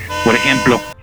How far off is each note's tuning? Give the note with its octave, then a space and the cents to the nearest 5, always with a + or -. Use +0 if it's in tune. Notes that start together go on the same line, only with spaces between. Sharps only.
D#4 -35 B4 +25